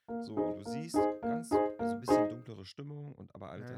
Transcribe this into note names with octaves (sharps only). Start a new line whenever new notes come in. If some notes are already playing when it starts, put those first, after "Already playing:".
A#3
D#4 G#4 C5
A#3
D#4 G#4 C5
A#3
D#4 G#4 C5
A#3
D#4 G#4 C5